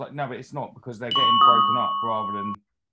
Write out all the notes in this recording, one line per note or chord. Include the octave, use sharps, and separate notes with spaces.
C#6 F#7
D#6